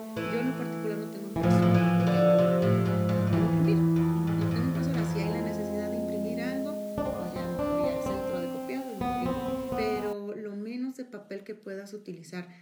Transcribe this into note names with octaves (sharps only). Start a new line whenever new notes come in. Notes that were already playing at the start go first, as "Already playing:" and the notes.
Already playing: A3
E3
E3
A2 F3
G#2
A2
E3
E3
D3
C3
A2
G#2
G#2
E2
F2 E3
E2
F2
G#2
G#2
F2
E2
E2
F2
G#3
D4
C4
B3
C4
D4
C4
C4
B3
C4
C4
B3
G#3